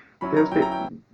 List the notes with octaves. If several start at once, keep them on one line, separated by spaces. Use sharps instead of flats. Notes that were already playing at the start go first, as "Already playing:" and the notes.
F#3 C#4 E4 B5
A#5
F#3 C#4 E4 G5
A#5
G5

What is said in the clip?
Tietysti